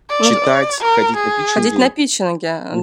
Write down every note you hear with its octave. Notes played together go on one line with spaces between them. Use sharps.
D5
A#4
G#4